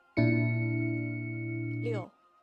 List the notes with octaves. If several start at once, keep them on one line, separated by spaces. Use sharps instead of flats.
A#2 D4 E4 C#7